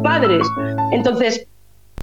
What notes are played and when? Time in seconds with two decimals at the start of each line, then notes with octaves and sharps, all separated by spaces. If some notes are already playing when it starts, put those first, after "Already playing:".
Already playing: A2 A3 C#4
0.08 F#6
0.24 E6
0.41 C#6
0.56 A2 A3 C#4
0.78 A5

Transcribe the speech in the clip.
padres. Entonces,